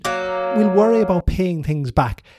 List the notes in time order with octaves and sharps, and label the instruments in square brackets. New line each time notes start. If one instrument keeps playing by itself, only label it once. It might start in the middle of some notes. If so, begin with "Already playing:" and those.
[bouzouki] F#3 A#3